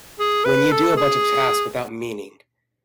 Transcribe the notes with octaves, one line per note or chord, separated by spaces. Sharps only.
G#4
B4
A4
G#4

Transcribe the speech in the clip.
"When you do a bunch of tasks without meaning,